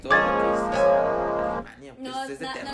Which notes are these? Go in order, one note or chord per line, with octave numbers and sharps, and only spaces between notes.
F3 G#3 A#3 C#4 G#4 D6 G#6 A6
C#3 C#5 E5 G#5